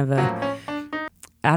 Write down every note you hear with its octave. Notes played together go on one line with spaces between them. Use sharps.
A2 F3 F#3 A#3 C#4 F#4
C#4
D4
D#4